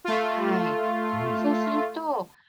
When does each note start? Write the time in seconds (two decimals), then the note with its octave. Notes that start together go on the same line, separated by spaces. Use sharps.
0.04 A3 F4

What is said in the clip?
はい。うん。そうすると、